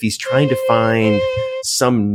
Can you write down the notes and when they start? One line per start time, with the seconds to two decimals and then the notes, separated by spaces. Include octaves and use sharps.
0.24 C5
0.63 C5
1.01 C5